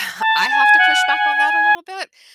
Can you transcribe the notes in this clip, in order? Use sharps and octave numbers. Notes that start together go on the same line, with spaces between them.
A5
G#5
F#5
G#5
G#5